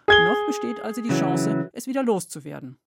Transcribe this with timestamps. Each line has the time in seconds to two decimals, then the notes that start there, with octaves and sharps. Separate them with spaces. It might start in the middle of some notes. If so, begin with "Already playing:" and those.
0.08 G#4 G#6 G7
1.09 C#3 E3 F#3